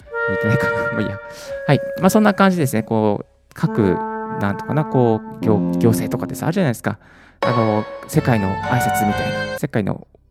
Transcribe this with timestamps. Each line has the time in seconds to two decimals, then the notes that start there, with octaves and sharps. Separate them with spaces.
0.11 A#4 D5
1.45 C#5
3.64 A3
5.42 F2
7.43 C#5
8.17 A1 G2 A4 A5
8.63 G#3 D4 A#4 F#5
9.11 G#2 D#3 C5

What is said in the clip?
似てないかな。まあいいや。はい。まあそんな感じですね。こう、各、なんとかな、こう、行行政とかです。あるじゃないですか。あの、世界の挨拶みたいな。世界の、